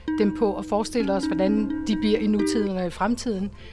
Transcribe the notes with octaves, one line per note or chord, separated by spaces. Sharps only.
D#4
C#4
D#4
C#4
D#4
D#4
D#4 G4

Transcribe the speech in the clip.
dem på og forestille os, hvordan de bliver i nutiden og i fremtiden,